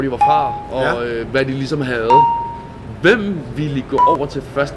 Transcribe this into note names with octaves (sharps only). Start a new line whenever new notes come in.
G#5
A#5
B5